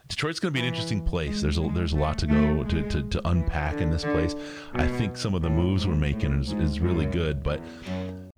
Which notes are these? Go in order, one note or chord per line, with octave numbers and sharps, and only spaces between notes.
E3
G#3
G#3
A3
A3
G#3
E3
D3
D3
B2
A2
G#2
A2
G#2
F#2
E2
F#2